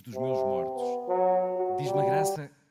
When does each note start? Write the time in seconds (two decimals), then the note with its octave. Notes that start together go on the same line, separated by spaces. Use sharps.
0.13 C3
0.74 B3
1.08 F#3
1.56 F#4
1.85 G3